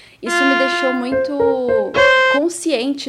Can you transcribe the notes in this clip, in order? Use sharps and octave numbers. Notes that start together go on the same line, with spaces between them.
F4
C5
A#4
C5
C5 C#5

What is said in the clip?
isso me deixou muito consciente